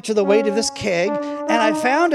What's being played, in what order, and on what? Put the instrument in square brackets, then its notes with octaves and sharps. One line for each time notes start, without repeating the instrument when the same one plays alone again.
[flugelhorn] C#4
D4
D#4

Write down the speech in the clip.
to the weight of this keg, and I found